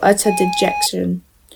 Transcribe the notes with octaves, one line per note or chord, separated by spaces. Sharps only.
G#5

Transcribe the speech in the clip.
utter dejection.